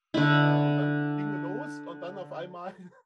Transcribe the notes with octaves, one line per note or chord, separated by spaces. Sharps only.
D3 E4